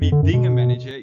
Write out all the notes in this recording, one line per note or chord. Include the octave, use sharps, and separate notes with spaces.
F2
D3
F#2
B2